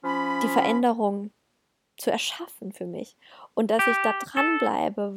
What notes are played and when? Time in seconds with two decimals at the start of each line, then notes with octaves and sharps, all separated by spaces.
0.04 F3 C#4 B5
3.79 G4
4.37 A4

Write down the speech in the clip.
die Veränderung zu erschaffen für mich. Und dass ich da dranbleibe,